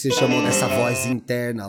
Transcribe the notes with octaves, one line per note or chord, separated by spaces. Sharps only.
B4
D3
D4
G2
C4
C3